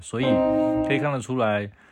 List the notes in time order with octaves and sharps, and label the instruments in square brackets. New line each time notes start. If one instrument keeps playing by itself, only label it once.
[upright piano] C4 [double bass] D#4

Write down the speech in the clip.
所以可以看得出来，